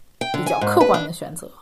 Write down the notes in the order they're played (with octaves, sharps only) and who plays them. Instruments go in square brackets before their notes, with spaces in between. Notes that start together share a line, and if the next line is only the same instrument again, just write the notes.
[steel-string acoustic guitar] G5
D3
G#5
G#2
B4
D4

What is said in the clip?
比较客观的选择。